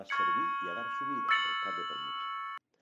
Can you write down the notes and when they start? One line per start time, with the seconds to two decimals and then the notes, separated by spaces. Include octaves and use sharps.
0.09 C#6 F6 G#6 C#7 F#7
1.29 E6 A6 C#7 F#7